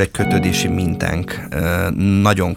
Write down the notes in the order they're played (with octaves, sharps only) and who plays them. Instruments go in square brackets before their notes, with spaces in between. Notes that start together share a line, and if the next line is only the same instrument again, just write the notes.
[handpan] C#3 F#3 A#3 F#5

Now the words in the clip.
egy kötődési mintánk nagyon